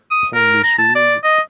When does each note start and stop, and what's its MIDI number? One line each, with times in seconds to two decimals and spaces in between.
0.11 0.27 87
0.34 0.60 70
0.63 0.77 82
0.78 0.92 81
0.95 1.15 74
1.24 1.41 75